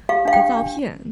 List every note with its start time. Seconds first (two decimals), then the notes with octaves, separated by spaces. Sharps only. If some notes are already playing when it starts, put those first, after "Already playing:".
0.09 G4 F5
0.25 D4 F5
0.33 G5
0.41 G4
0.56 D4